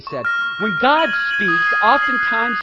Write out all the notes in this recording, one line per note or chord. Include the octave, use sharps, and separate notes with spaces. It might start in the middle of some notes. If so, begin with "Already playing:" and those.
C#6
F6 A#6
C#6
F6 A#6
F6
G#6 D#7 F#7
F6
G#6 D#7 F#7
D#6
G#6 C7 F#7
D#6
G#6 C7 F#7
F#6
A#6 F7